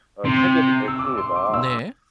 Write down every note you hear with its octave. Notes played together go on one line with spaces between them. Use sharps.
C3 C6
E6
D6
C6
D6
E6